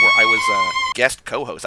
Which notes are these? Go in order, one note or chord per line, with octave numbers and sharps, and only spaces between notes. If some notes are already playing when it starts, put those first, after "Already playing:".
Already playing: C#6
C6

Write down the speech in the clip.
where I was a guest co-host.